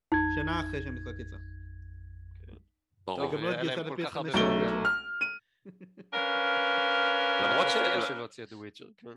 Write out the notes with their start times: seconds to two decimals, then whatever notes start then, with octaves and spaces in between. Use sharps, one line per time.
0.12 A1 F2 D#4 G#6
4.34 B1 A3 D7 G7
4.85 F6
5.21 D#7
6.14 C#4 D4 A#4 B4 F5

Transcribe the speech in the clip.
שנה אחרי שהמשחק יצא. ברור. וגם לא את גרסת כל הפייס כך הרבה 5 של בלאגן. הוויצ'ר. למרות ש... שלא הוציא את Witcher, כן.